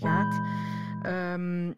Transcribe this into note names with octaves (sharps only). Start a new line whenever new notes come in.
A#2 E3 G#3 B5 G6